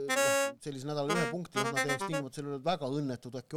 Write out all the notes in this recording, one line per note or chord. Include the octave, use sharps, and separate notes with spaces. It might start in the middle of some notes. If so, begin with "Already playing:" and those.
C4
C#4
G#3
A#3
G#3
A#3
C4
C4
G3
C#4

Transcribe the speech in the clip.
noh, sellisel nädalal ühe punkti, noh, nad ei oleks tingimata selle üle väga õnnetud äkki